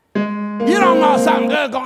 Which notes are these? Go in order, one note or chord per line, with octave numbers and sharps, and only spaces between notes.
G#3
A#3
C4
A#3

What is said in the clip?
You don't know something good going.